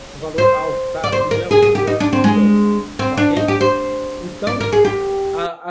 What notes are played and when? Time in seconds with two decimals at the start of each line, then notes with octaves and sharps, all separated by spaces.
0.38 C5
1.04 D5
1.12 C5
1.31 A#4
1.51 G#4
1.62 G#4
1.75 G4
1.87 D#4
2.00 D4
2.13 C4
2.24 G#3
2.99 C4
3.17 D4
3.37 D#4
3.48 G4
3.61 C5
4.47 D5
4.60 A#4
4.72 G#4
4.85 G4